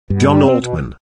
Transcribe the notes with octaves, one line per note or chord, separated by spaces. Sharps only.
G2 B2
G3
C4
B2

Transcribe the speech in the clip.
John Altman.